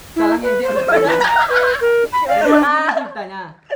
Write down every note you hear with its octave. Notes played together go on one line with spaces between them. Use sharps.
E4
B4
C5
A4
B4
A#5
B4
A#4
B5
F5
D4